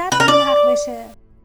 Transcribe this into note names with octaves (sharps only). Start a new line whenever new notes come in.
B4
A#4
D5